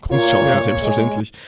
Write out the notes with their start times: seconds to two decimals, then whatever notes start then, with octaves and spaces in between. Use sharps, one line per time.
0.11 A#2 A#3 F4 C#5
0.82 G#3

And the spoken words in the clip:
Kunstschaffen, Ja. selbstverständlich.